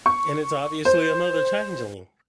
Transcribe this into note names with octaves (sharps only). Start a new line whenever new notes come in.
C#6
C5